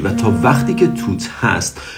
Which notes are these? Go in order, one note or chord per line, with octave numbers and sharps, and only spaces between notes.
A#3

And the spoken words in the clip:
و تا وقتی که توت هست